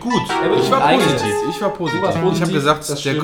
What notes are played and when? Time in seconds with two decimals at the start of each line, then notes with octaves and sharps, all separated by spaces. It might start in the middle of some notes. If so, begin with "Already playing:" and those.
0.10 A5 B5
0.29 E4 F#4 G4 A#4
0.99 G#4 C#5 F5 A5
1.21 G#4 A5
1.86 A#4 A#6
2.15 E3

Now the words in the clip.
gut. Er wird Ich war eingesetzt. positiv. Ich war positiv. warst Ich positiv, habe gesagt, das der stimmt.